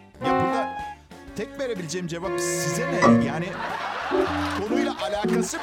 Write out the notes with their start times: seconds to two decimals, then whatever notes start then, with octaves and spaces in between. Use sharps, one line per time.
0.23 C4 F#4
0.54 G#5
1.12 C#4
2.23 E3 F4 C#5
3.02 A#2 C#4 B5
4.11 C#4 E4 F#4 G4 D5
4.27 F2 D4
4.69 A#3 D4 F4
5.02 D#5
5.24 F3 A3 A#3 F#4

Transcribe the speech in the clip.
Ya burada tek verebileceğim cevap size ne? Yani konuyla alakası